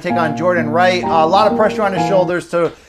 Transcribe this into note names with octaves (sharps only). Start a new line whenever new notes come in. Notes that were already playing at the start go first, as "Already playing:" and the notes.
A#2 F5 G#5
A#2
G3 G5 A#5
G5 A#5
A#3
E3 F5 G#5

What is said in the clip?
to take on Jordan Wright. a lot of pressure on his shoulders to